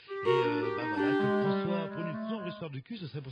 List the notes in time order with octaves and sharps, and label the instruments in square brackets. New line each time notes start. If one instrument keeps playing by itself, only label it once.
[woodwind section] G4
[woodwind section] F#4 [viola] A#4
[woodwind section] D4
G4
D#4
[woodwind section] D4 [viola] G4
[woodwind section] G#3
G3
G3
G#3
A3
G#3